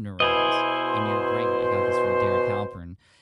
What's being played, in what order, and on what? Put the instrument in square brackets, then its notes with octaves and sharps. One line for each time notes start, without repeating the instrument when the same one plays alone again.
[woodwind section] B2 C5 C6 [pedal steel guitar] E4 G#4 D#5